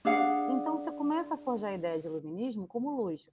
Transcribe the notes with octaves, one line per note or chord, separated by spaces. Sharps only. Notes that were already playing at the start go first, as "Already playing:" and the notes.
D4 G#4 F5 F#5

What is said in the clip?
Então você começa a forjar a ideia de iluminismo como luz.